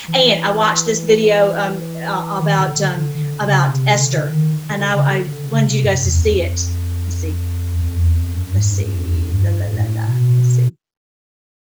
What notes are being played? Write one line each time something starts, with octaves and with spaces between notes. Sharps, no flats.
E3
D#3
D3
D3
D3
D3
C#3
C3
D3
D3
D#3
D3
C#3
D3
D3
C#3
C3
F#2
E2
F2
F2
E2
F2
F#2
G#2
F#2
F2
F2
G2
A2
B2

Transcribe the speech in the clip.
And i watched this video um, uh, about um, about esther and I, I wanted you guys to see it. Let's see. Let's see. La, la, la, la. let's see